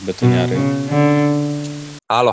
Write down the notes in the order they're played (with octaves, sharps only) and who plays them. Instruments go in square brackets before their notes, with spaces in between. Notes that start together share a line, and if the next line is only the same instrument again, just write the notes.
[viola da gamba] B2
C#3
D3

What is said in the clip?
betoniary. Halo,